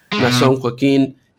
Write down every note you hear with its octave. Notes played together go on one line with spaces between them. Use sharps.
G#3
G#2
B2